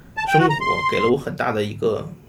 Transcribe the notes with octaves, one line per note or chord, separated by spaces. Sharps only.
A5
G5
F#4
A#5
C6